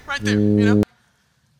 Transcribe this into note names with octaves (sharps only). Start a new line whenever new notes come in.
G#2